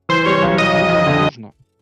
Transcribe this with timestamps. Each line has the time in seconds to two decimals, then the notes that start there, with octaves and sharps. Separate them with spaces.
0.09 E3 C5
0.26 G3 C#5
0.42 B1
0.58 F#3 D#5
0.75 F2
0.90 F2
1.06 D3